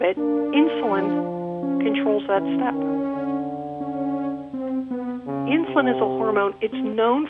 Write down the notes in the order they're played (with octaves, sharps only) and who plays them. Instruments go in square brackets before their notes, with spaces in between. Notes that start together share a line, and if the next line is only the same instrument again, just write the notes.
[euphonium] A#3 [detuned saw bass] D4
[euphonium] A#3
F3
[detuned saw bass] C#4
[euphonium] E3 [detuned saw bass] C#4
[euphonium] D#3
D3
[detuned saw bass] C#4
C4
B3
[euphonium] C#3
C3
[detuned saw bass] C4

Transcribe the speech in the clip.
it, insulin controls that step. Insulin is a hormone, it's known